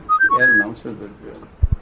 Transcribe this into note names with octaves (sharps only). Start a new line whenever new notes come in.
D#6
G6
C#6
G#6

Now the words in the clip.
એનું નામ શુદ્ધ ઉપયોગ